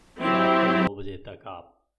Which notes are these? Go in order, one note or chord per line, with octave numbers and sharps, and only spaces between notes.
F#3 C4 E4 G4